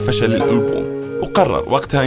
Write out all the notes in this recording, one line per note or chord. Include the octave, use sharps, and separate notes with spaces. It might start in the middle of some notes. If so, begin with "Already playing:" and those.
Already playing: G#2 G#4
C#5
C#3 A#4